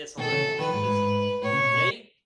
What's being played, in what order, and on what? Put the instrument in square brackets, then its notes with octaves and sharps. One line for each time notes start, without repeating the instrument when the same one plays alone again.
[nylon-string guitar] B2 D#3 [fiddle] A4
[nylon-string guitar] C#3 E3
[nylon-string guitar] D#3 F#3 [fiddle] B4
[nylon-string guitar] G#2
G#2
[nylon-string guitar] A2 [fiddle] C#5
[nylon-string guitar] C#3
B2
B2